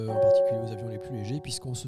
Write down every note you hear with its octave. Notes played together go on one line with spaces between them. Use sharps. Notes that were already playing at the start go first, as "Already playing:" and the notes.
F#3 G5 C#6